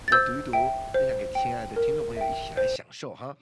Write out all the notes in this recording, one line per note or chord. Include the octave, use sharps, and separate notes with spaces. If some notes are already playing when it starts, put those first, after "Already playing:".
A6
C5 E6 G6
E5 G5
C5
G5
A#4
E5 G5
C5